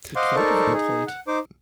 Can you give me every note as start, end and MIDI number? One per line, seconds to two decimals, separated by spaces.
0.16 0.36 72
0.16 0.36 75
0.16 0.36 77
0.16 0.36 78
0.16 0.36 84
0.16 0.36 86
0.36 0.73 63
0.36 0.73 69
0.36 0.73 70
0.36 0.73 72
0.36 0.73 74
0.36 0.73 85
0.73 1.04 63
0.73 1.04 68
1.07 1.20 78
1.28 1.39 63
1.28 1.39 72
1.28 1.39 86